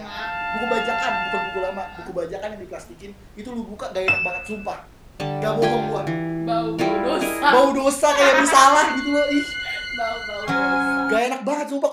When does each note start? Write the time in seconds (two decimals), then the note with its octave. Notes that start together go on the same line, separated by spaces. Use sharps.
0.13 F5 A5
4.08 E7
5.20 D3 G3 A5
5.62 F4 G4 G5 G#5
6.07 E3
6.79 G3 E4 F4 A#4
7.21 E4 G#4 A#4 D#5
8.57 C#6 F#6 C7
10.48 F#3 C#4 C5 G#5 F6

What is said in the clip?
lama. Buku bajakan bukan buku lama. Buku bajakan yang diplastikin itu lu buka gak enak banget sumpah. Gak bohong gua. Bau-bau dosa. Bau dosa kayak bersalah gitu loh ih. Bau-bau dosa. Gak enak banget sumpah.